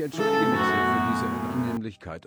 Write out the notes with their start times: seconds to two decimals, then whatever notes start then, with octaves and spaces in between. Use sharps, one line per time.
0.13 E3
0.18 C#3 A4
0.37 A2
0.52 F#2
0.55 A2 F#4
0.74 B2